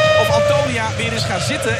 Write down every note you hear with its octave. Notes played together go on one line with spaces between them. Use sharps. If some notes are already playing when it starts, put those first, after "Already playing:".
Already playing: D#5
D5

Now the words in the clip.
Of Antonia weer eens gaat zitten.